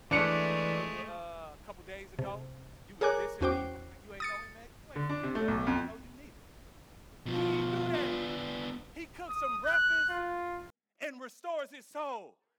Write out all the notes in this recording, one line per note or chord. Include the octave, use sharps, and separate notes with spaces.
E3 G#3 A3 D4 C#7
C3
G#4 A#4 C#5 G#5 D6 F#6
E2 C#4 F#4 C5 G5 D6
D#6 A6 C#7
D3
D4
C3
A3
B1
F2
B2 F3 F4
B3 D4
D#6
F#6
F4